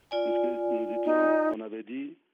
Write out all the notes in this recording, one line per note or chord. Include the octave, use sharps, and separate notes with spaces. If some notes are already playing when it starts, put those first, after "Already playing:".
F4 D5 G#5
D#4